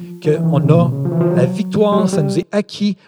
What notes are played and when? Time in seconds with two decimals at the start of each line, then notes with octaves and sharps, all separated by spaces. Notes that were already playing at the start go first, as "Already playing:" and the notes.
Already playing: F3
0.24 F3
0.34 E3
0.44 D#3
0.53 D3
0.58 C#3
0.64 C3
0.73 A#2
0.82 B2
0.93 C#3
1.05 F3
1.12 E3
1.20 F3
1.31 F#3
1.92 G3
1.98 F#3
2.13 G3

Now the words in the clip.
qu'on a la victoire, ça nous est acquis.